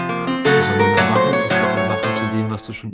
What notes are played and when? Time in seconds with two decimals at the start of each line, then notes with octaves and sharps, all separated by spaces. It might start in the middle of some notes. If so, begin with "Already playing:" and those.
Already playing: C3 F3
0.09 A#3
0.27 C4
0.45 C#3 F#3 A3 A4
0.62 A4
0.79 A#4
0.97 A#2 F#3 A3 C#5
1.15 C5
1.33 C#5
1.50 A2 F#3 A3 C#5
1.63 C5
1.77 C#5
1.90 C#5
2.03 A2 A3 C5
2.16 C#5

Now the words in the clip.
sondern Erwachen ist das Erwachen zu dem, was du schon